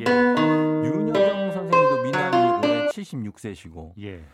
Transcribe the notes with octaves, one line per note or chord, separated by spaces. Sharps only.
B3
D#3
G3
C5
F#3
F4
D4